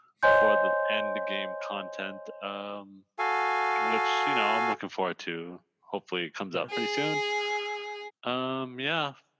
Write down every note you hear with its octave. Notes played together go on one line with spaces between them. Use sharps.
C5 C#5 D#5 G#5 C6 G6
F#4 A4 F5 G#5
G#4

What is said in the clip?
for the end game content, um, which you know I'm looking forward to. Hopefully, it comes out pretty soon. Um, yeah,